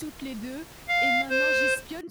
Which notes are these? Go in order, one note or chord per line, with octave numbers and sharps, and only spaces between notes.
F5
C5